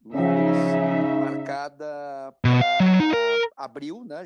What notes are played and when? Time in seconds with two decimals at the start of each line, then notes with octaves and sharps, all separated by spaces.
0.15 C#3 F3 C#4 D#4 E5
2.45 B2
2.61 F5
2.80 F#3
3.00 D#4
3.13 A#4